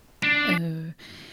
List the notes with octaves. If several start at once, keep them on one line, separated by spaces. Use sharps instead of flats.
D4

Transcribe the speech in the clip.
Euh,